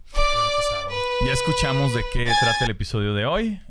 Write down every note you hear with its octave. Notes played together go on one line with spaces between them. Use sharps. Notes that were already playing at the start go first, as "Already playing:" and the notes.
D5 D6
B4
G#5 G#6 A6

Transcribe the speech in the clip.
¿Qué hubiera pasado? Ya escuchamos de qué trata el episodio de hoy.